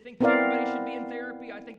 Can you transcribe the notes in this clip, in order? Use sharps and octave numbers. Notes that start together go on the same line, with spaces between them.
B3 C4 E4 A#4 D5 F5